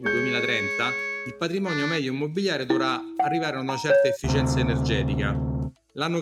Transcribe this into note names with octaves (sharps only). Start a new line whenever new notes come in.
G#3 C#5 G6
D4
E4
F#5
A#5
C#5
D2 C3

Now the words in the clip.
il 2030 il patrimonio medio immobiliare dovrà arrivare a una certa efficienza energetica. L'hanno